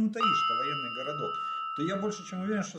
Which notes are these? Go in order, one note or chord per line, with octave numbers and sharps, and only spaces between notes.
D#6 E6